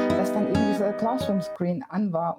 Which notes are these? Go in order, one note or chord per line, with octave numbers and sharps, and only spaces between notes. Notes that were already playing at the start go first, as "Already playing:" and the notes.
Already playing: G3 B3 D#4
E4
C#4
C#4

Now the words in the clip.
dass dann eben dieser Classroom-Screen an war.